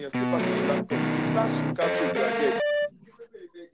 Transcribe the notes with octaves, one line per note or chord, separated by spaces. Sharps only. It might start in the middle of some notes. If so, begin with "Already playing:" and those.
B2
B2 F#3 A3
B2 D#3
F2 A4 C5 D#5
A4 A#4 F5
D5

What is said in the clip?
you're still packing your laptop. If SARS should catch you, you are dead.